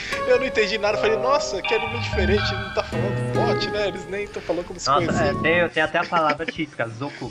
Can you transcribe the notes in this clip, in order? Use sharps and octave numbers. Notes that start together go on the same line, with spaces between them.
C#5
C3 D5 D#5
G5 G#5 A#5 D6
G#2 G5
D2 A2 G#3 G6
G5 C#6 E6 F#6 G6
B2
G#4
A2 F#4